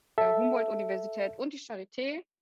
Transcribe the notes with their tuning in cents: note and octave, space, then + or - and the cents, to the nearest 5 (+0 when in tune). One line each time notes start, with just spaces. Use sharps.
A4 +0 E5 +0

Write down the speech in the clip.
äh, Humboldt-Universität und die Charité